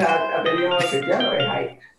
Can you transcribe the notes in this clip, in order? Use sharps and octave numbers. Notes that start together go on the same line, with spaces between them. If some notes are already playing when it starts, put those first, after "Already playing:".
C5
C#3 F3 C4 D#5
G5
F5
F5
F5
G5
F5